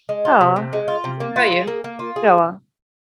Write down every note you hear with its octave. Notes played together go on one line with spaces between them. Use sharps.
G#3
F4
C3
C3
G#3
F4
C3
A#3
F4
G#4
A#3
A#3
F4
G#4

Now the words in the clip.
Ja. Du hör ju. Ja.